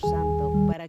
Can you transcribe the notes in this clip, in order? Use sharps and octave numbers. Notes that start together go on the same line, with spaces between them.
D#2 D#3 G3 G#4 G#5
D#3 G3